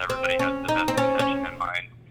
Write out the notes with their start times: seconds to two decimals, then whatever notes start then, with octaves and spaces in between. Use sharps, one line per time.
0.10 C4
0.39 C#4
0.68 D#4
0.88 C4
0.97 C#4
1.19 C#4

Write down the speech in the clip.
everybody has the best intention in mind.